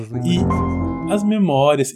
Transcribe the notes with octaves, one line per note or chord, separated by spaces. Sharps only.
B2
F1
C6
F1
E3
E3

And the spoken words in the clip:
as lembranças, né? As memórias.